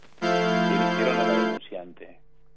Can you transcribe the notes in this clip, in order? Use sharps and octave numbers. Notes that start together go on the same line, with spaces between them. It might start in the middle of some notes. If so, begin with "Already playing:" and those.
F3 A3 E4 F5 G6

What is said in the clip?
que le hicieron a la denunciante.